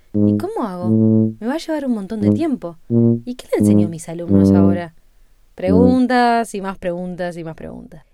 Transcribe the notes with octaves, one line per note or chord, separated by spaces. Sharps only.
G#2
A2
G#2
A#2
G#2
G2
F#2